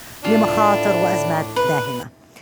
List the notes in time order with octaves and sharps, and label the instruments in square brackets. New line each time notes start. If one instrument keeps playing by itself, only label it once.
[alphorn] A2 [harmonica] D4 [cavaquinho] F4
[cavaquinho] B4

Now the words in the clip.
لمخاطر وأزمات داهمة.